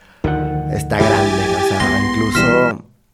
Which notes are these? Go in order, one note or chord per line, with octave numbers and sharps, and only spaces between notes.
D2 D3 D#3 F3 F#5
A1 G2 G#3 E4 G4 G#5 A6
C2 G#3 B3 C6 A#6 G7
B2 E3 G3 F6 B6 E7